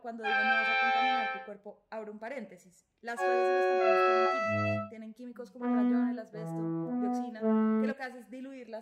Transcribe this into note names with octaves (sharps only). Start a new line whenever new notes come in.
C4 A4 G5
F#4 C#5 G#5
E5
G#2
B3
E3
B3
A3